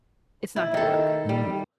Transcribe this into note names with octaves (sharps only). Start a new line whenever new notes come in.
E4
D#3 A4
G3